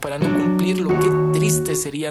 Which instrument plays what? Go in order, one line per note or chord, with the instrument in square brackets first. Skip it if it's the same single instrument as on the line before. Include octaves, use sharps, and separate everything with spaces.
[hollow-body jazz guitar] F#3 D4
[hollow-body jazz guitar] D#2 C#5 [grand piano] F#4